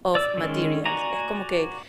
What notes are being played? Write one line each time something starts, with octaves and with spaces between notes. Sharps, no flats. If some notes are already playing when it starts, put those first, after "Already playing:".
D5 E6
D#3 G#3 C#4
F#4 D5 G#5 A#5